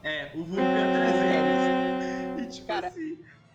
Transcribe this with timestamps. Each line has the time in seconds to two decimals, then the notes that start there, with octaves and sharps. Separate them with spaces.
0.55 F#3 C4